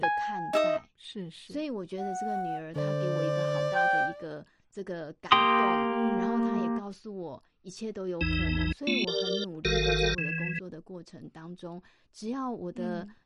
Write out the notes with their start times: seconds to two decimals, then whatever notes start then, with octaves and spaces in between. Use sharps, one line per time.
0.03 G#5
0.53 D#4 E5 D#6
1.98 F#5
2.76 D3 C5 D5
3.75 G5
5.32 A#3 G4 G5 C6 D#6
8.21 A1 E2 E3 D#4
8.87 A3 B3 F4
9.08 G4 A#4 D5
9.65 G#1 D#3 F#4 A4 A#4 F5
10.18 E3